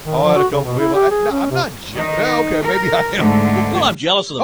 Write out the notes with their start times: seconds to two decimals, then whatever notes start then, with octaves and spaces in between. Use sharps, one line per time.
0.04 D#3
0.23 F3
0.36 F#4
0.52 C#3
0.65 B2
0.79 E4
0.94 G4
1.11 G#4
1.31 C#4
1.50 C3
1.95 D#3 D#4
2.62 A#4
3.17 G#2 D3 A3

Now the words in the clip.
Oh, I had a couple of people. I, no, I'm not. jealous. yeah, okay, maybe I am. Well. I'm jealous of the.